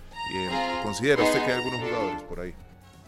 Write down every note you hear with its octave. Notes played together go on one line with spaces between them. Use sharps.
A#5
C4 F4 G#4
B3 D#4 G#4 C6
A#5
D4 F4 A4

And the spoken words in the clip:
Eh, ¿Considera usted que hay algunos jugadores por ahí?